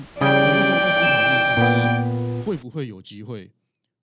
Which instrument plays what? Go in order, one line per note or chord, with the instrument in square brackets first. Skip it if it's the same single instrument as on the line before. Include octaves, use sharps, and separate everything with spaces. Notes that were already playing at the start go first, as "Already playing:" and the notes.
[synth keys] C#3 G3 G#4 [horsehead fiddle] D5 G5
[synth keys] E7
A#2 B3